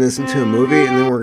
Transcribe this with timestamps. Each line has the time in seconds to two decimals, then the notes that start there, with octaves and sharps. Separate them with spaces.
0.17 C4
0.68 G4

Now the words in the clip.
this into a movie, and then we're